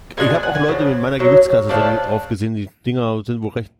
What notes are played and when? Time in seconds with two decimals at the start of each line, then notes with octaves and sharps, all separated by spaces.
0.17 B2 G#3 D4 G#5
0.30 G#5
0.43 F#5
0.55 G#5
0.68 C#3 F3
1.19 A2 F#3
1.69 C#3 F3 A3 D4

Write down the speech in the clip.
ich habe auch Leute in meiner Gewichtsklasse drin drauf gesehen, die Dinger sind wohl recht